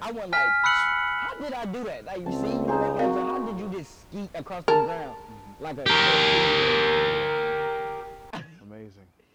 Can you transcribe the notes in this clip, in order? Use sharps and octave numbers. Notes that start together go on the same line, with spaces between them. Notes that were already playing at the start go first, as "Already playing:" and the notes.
G#5 F6 B6
B5 E6 F#6 C#7 F#7
C#2 C4 A5
D#4 G#4 C5
C4 F#4 A#4 F5
A#4 A5
G4 A#4